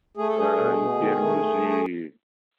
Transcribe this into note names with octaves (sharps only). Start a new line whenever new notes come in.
A3 G#4
A4
A3 G#4
B2
B2
D#3
A3
A3
A3
G#4